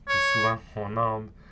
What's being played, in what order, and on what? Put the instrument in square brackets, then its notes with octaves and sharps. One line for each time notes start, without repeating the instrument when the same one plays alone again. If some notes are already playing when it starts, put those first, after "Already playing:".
[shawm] C#5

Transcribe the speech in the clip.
Puis souvent, on,